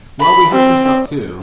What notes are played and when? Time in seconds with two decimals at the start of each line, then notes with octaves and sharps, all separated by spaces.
0.21 B5
0.56 C4